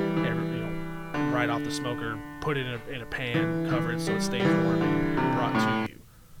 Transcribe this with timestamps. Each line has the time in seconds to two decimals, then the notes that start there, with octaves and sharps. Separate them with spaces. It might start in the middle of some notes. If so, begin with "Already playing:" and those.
Already playing: E3 G3
0.16 E3
1.14 D3
3.34 E3
3.71 E3
4.07 G3
4.40 G3
4.45 E3
4.81 D3
5.17 C3
5.55 A2